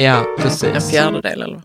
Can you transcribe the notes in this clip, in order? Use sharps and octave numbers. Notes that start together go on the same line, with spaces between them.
F#4 A4 A#4 D5
C2 D#3 F3 A3 D4 D#5
D2 G#2 D#3 A#3
G#3 E4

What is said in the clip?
Ja, precis. En fjärdedel eller?